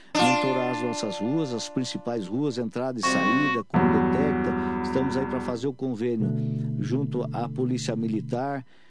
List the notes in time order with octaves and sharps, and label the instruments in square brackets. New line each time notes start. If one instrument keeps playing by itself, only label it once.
[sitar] D4 F4
[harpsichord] F2 C3 G3 [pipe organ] F#4 [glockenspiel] C#6
[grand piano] E2 G2 F#3
[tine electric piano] B2 D3 A3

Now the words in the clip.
monitorar as nossas ruas, as principais ruas, entrada e saída, com detecta. Estamos aí para fazer o convênio junto à Polícia Militar,